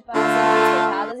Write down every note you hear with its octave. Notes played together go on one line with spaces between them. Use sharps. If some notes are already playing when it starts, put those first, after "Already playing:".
D3 A3 F4